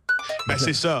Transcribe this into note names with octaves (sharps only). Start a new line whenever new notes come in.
F#6
D6
D#5
E6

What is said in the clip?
Ben c'est ça.